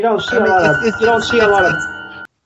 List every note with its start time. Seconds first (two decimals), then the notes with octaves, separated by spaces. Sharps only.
0.18 F6
0.28 F#6
0.38 F6
0.46 F#6
0.57 F6
0.65 F#6
0.74 F6
0.84 F#6
0.93 F6
1.03 F#6
1.12 F6
1.22 F#6
1.30 F6
1.40 F#6
1.49 F6
1.58 F#6
1.68 F6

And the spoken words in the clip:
don't see I mean, a lot it's- of it's- you don't see a lot of